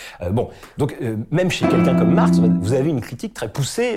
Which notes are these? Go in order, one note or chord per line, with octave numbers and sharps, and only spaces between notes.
F2 E4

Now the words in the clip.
Euh, bon, donc euh, même chez quelqu'un comme Marx, vous avez une critique très poussée